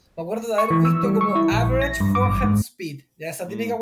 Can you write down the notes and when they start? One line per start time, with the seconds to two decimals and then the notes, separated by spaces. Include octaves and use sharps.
0.58 C#6
0.70 E3
0.85 E6
1.03 G3
1.21 C#6
1.35 E4
1.52 A#1
1.82 A#6
2.00 G2
2.15 D6
2.28 A1
2.43 G#2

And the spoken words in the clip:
me acuerdo de haber visto como average forehand speed, ya esa típica Mm.